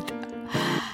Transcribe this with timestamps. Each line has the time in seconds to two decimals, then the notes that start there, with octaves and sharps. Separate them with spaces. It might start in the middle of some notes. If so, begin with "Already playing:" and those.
Already playing: B3 D4
0.10 A#3
0.32 A#3
0.54 D3 F3 G#3 A#3 D#4 A#4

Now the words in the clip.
돼.